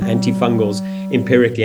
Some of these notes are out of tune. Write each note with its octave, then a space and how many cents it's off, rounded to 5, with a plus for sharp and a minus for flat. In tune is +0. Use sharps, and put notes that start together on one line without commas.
G3 -40